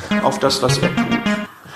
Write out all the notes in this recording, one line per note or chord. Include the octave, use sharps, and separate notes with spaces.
G#3
C#3
F3
A#3
A#3
G#3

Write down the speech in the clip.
auf das, was er tut.